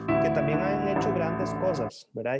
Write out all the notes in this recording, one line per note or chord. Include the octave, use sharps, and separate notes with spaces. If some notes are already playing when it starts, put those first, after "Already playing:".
Already playing: A1
D2 E4
D3
A1
D3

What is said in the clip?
que también han hecho grandes cosas, ¿verdad?